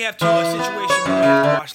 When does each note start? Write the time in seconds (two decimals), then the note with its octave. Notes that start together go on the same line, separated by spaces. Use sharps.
0.21 E3
0.59 B3
0.90 C#5
1.06 F#2
1.23 C#3
1.44 D3